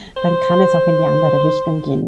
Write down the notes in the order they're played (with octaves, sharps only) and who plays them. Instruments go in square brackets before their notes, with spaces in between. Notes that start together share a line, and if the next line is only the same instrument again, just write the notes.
[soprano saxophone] C5